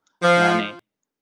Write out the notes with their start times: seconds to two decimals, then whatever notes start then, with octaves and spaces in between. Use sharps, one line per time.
0.23 F3